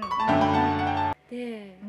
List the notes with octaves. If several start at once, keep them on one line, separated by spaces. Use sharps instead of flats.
C#6
B5
A5
F#2 D3 A3 E5 G5
G5 B5
F#5 A5
F#5
G5
A5